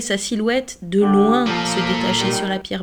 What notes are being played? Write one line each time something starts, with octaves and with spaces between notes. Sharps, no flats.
D3 G4
A#2 F3 A#3 A4
D#3 G3